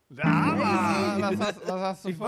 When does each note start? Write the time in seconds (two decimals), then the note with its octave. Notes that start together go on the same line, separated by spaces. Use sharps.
0.24 G2 E3 A3 D4
0.42 A2
0.49 G#2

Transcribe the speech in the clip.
Ah, was, hast, was hast du Ich vor?